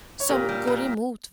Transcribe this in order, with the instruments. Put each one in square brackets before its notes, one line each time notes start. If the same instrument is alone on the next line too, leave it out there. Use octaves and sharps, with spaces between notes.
[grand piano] C#5
[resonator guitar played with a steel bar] A#2 [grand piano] G4 A#4
[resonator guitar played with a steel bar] G3
A#2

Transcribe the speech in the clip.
som går emot